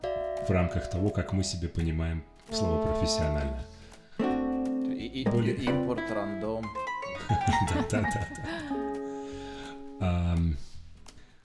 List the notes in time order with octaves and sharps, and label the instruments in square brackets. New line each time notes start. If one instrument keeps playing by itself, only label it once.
[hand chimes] F#4 D5 E5 F5
[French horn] A3
[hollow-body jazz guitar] A3 C4 D4 F#4
G3 G#3 A#4
C4 F4 B4 D5 G5 B5
E4
[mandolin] C6
C5
B5
C#5
D#4
G#5
G4
A#5
A3
[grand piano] G#5 A#6
[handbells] C#4 G#4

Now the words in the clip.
в рамках того, как мы себе понимаем слово профессионально. И, и, Более... Импорт, рандом. Да, да, да.